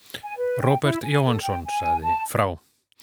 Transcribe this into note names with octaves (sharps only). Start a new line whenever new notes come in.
G#5
B4
G5
E4
G#5
A4
G5
G#5
A5